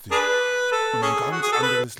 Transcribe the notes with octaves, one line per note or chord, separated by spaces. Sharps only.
D4 G#4 B4
A4
C#4 G#4
F#4
G#4
A4
B4